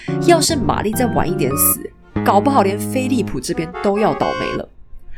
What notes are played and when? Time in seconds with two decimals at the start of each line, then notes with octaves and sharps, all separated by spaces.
0.08 D3 F3 C#4 F#4
0.49 D2 G2 A#3
0.93 G2 E3 A#3 G5
1.28 D3 G3 F4
1.51 F#2 D4 C#5 D#6
2.16 G#2
3.53 B3
3.74 F#4 G#4 A4 F5
3.95 G4 G#4 C#5
4.20 C5 C#6 F#6 G6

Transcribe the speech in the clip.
要是玛丽再晚一点死，搞不好连菲利普这边都要倒霉了。